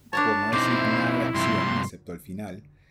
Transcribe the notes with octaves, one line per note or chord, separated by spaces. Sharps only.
D4 A#4 C#5 A5
B2 C4 D#4 E4 C5 D5
G2 C3 F3 C6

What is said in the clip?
por no decir nada de acción, excepto el final,